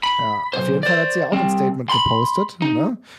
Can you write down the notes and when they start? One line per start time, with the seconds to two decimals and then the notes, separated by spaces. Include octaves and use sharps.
0.03 B5
0.53 B1 C5
0.83 C5 D5
1.32 G3 C4
1.89 B5 C6
2.62 D#4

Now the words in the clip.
Ja, auf jeden Fall hat sie ja auch ein Statement gepostet, ne,